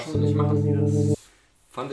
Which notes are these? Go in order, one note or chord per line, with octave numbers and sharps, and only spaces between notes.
G#2 D3